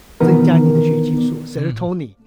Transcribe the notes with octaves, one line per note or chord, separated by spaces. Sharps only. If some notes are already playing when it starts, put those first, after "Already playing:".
B2 D#3 E3 B3 A#4